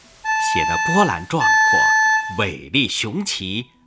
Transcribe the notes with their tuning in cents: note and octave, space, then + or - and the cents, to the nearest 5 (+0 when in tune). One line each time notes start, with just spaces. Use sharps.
A5 -10
A5 -15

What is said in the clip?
写得波澜壮阔、伟丽雄奇，